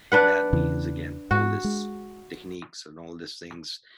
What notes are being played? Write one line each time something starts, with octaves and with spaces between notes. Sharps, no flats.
D4 B4 F#5
E2 C#3 E3
G#2 F#4
G#3